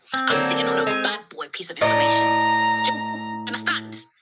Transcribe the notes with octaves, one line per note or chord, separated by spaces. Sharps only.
C4
D3 F#3 A#3
G#3 G#5
A2 D5 D#5 A#5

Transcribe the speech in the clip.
I'm sitting on a bad boy piece of information. Do you understand?